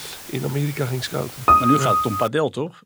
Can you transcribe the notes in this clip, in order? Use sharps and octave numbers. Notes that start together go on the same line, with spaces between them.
D#6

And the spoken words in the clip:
in Amerika ging scouten. Maar nu gaat het om padel, toch?